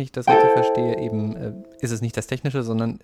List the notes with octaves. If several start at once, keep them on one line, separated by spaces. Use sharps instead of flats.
E4 A4 C5 G5